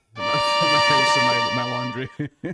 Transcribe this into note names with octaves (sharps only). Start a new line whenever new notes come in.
D5 A#5